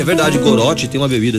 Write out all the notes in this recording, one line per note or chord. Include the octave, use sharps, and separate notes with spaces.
E4
F#3
B3
A3
C3